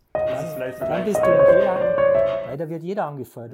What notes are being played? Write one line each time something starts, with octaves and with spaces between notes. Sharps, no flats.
D#5
E5
D#5
C#5
C5
C#5
C5
C#5
D5
C#5
E5